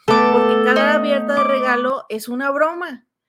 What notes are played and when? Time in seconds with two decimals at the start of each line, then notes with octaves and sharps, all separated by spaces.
0.08 A3 B3 A4 D6
0.76 D#4
1.37 D6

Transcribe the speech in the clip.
porque cada abierta de regalo es una broma.